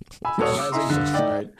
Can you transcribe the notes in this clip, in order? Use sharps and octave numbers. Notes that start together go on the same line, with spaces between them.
G#5 B5 E6
D#1 F#4 A4 C#5 D#6 C#7
D6 E6
E4 G#4 D#5 E5 A#5 C6
G2 D3
D#4 D5 G5